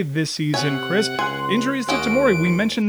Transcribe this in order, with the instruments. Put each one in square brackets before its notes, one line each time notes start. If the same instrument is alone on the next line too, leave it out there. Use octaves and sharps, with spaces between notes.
[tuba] C3 [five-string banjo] C#5 E5 G#5 [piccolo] F#5
[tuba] C#2 [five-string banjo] G#5 [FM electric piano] C6 F#6
[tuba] D#2 [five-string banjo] C#4 F#4 D#5 [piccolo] D7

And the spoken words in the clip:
this season. Chris, injuries to Tomori. We mentioned